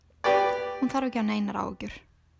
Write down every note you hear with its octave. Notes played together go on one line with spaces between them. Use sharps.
G4 B4 D5